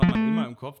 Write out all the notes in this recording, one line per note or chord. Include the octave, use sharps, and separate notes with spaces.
F3
G#3
A3